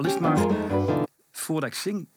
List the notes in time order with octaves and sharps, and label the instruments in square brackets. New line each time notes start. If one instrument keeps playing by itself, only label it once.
[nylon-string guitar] C#4 G4
D#3 F3 F#3 B3 D4 F4
F2 G#3 F4 G#4 A#4 F5
F2 G#3 A3 D#4
G2 D4 F#4 B4
B2 D3 E3 D#4 F4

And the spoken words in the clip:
Al is het maar voordat ik zing.